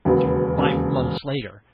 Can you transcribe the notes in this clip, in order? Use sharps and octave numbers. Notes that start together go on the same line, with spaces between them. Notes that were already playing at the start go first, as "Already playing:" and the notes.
E1 D#2 C#3 F#3 B3
E1 D#2 C#3